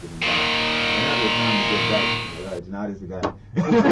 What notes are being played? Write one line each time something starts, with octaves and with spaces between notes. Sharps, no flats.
A#2 D#3